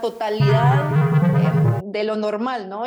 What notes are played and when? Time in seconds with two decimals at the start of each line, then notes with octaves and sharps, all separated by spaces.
0.40 C#3
0.49 C3
0.64 C#3
0.71 C3
0.91 C#3
0.96 D#3
1.01 C#3
1.12 D#3
1.22 F3
1.33 C#3
1.43 D#3
1.54 C#3
1.64 A#2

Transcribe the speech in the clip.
totalidad em, de lo normal, ¿no?